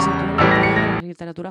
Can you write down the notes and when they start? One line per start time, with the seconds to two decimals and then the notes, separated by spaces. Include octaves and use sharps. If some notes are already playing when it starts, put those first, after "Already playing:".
Already playing: E1 E2 C#3 G3 A#5 C#6
0.38 A1 A2 E3 G3 E6
0.51 A#6
0.63 C#7
0.76 A#6